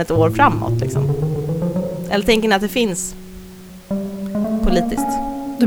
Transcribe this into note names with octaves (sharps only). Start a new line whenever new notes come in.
A2
A#2
C3
C#3
D3
D#3
D3
E3
F3
F#3
G3
G#3
A3
A#3
C#4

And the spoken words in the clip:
ett år framåt liksom? Eller tänker ni att det finns politiskt? Du